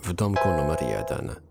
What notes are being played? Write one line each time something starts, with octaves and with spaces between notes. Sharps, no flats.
B4 C5 E5 G#5